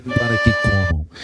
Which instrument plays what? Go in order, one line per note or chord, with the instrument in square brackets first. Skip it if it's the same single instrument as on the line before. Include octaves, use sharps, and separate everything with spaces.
[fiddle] D5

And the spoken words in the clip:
para que comam